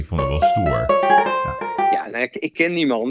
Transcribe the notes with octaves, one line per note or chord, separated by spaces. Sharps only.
C#5
F5
E5
C#5
G4
G#4
A#4
C5
A#4
G4